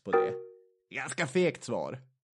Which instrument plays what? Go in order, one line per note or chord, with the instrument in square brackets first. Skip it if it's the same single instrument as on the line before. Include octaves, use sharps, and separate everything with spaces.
[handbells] F#4 A#4 G5 D#6 A6